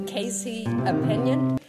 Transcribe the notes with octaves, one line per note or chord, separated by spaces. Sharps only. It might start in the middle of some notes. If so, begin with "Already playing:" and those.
Already playing: G3
A#2
C3
D#3
C3
C3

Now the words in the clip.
Casey opinion,